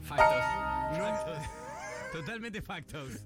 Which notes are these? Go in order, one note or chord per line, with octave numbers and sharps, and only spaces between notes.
D#5 A5 A#5 F6 C#7